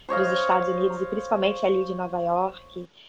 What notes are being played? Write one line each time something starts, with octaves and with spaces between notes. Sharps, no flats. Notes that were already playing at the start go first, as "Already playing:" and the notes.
C5 C#5 D#5 F5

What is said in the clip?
dos Estados Unidos e principalmente ali de Nova York.